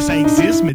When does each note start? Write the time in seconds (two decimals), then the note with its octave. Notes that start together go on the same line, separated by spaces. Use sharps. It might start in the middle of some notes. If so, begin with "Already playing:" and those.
Already playing: D4
0.10 D4
0.24 D#4
0.38 E4